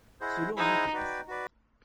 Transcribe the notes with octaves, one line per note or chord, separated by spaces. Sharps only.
E4 G#4 C5 D#5 F#5
D#4 E4 G#4 C5 D#5 F#5
F#4 B4 D5 G5
F#4 B4 D5